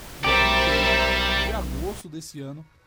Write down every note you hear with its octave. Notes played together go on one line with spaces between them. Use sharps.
B1 G3 G4 A#4 C5 D5 E5